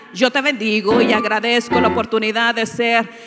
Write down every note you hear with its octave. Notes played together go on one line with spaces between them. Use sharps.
G3 A3 C4 C#4 F4 B4
D6
F2 F#3 F4 A5 B6